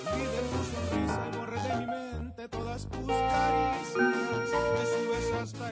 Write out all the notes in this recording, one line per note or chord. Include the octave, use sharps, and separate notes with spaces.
D#5
C5
B3
B2
D5
G#2
A1
G#5
F5
F5
C4 A#4
B3 F#4 F6
D5 A5 B5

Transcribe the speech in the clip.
olvide tu sonrisa y borre de mi mente todas tus caricias. Me subes hasta